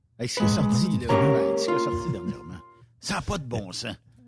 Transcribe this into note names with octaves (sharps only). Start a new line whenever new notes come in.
G#3 B4
A#3 C#4 G4 A#4 C#5 A#5
F4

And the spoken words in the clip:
Avec ce qui est sorti, là, ben, avec ce qui est sorti dernièrement. Ça n'a pas de bon sens.